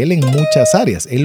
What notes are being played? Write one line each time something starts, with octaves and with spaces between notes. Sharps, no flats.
C5
F5
E5
D#5